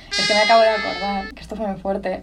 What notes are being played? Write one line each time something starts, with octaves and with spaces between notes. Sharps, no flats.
G#4
A4